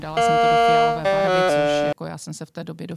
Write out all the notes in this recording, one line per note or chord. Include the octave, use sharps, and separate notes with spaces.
A#3
G3
F#3
D3